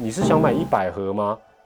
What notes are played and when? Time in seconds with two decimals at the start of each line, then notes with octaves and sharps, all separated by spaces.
0.21 D2 C3 D#3 G3